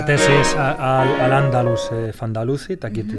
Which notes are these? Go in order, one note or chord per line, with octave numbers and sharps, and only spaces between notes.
F#3 C4 D#4 A#4 C#5 F6
A#5
C6
G#3 C#4 F4 A#5
C#5
D#5
C#5
C5
C#5